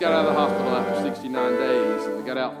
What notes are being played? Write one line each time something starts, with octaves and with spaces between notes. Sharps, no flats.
G#2 F#3 G3 A#3 B3 D4
D4 E4 A4 B4